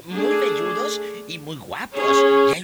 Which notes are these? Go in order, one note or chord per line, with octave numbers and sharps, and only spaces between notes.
A3 D4 G#4
C#4 G#4 C#5